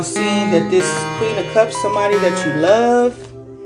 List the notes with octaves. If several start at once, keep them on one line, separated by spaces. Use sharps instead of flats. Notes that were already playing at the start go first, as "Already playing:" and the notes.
G#3
D#3
B5
F#3
G#6